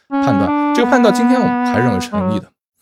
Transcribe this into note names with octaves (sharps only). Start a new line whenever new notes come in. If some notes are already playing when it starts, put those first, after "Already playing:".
C#4
D4
B3
G#3
F#3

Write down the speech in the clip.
判断。这个判断今天我们还认为成立的，